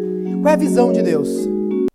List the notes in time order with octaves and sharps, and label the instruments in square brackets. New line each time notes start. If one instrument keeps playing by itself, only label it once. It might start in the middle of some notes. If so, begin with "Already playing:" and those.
Already playing: [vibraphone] F#3 D#4 F#4 G#4
F#3 A#3 C#4
F#3 A#3 C#4 F#4
D#5
C#5
A#4
A#3 C#4 F#4 G#4
G#3 D#4 F#4
A#3 C#4 F#4